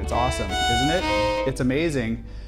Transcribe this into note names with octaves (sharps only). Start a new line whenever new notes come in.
E4
F#5
D#4 C5